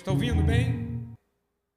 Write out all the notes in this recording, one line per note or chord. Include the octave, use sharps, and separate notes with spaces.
C#3
D#3
E2
C#3
A#2